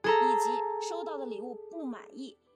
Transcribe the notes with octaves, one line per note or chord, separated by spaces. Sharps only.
G#4 A4 A#5